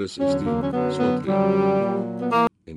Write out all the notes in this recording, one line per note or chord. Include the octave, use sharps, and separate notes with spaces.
E2 D3 F#3 C#4
A#3
C#4
F#2 D3 F#3 B3
B3
F#2 D3 F#3 G3
A#2 F#3
B3
E3 A#3